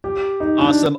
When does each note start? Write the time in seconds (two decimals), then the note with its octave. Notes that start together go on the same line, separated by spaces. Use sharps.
0.04 G4
0.40 D#4
0.60 D4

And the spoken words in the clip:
Awesome.